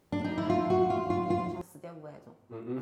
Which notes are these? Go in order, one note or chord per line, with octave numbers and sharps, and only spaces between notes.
D4
D#4
E4
F4
F#4
F4
F4
F4